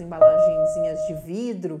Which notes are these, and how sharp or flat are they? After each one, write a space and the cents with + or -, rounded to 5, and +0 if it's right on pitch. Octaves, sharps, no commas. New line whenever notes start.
D#5 +0